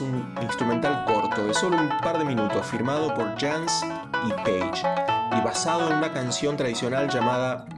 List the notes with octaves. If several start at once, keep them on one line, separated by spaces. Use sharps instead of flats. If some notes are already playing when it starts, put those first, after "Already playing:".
Already playing: B4
A3
C#3 C#5
B4
A3 A4
E4
C#3 F#4
A3 A4
C#3 B4
C#5
A3 B4
A4
C#3 B4
A4
F#3 A3 A4
A4
C#3
C#4
F#3 A3 E4
B4
C#3 B4
B4
F#3 A3 F#4
C#4
C#3 E4
F#4
F#3 A3
B4
E3 A4
E4
A3
E3 B4
C#5
A3
C#5
E3 E4
F#4
A3 C#4
C#4
E3 A4
A3 F#4
B2 F#4
A4
F#3 B3 F#4
E4
F#4
B2 E4
F#3 B3
B2
F#3 B3
B2 E4
F#4
F#3 B3 A4
B4